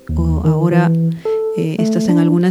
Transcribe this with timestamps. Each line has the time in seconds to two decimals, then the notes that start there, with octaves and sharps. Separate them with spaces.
0.09 D#2
0.45 D#3
0.72 E3
1.25 A4
1.79 A3
2.09 D4